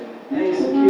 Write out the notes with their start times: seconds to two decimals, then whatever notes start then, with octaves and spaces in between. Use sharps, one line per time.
0.31 C#4
0.36 D#4
0.60 C4
0.71 C#4